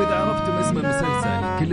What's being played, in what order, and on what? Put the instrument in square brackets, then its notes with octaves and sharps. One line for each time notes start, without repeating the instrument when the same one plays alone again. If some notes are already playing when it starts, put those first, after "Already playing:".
Already playing: [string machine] D#2 C#3 G#3 C#4 F4 [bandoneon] D#4 D#5
[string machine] G#2 D#3 F#3 A#3 F4
[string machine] F#2 C#3 G#3 [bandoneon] C#4 C#5
[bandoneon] B3 B4
A#3 A#4
F#3 F#4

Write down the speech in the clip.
إذا عرفتم اسم المسلسل كل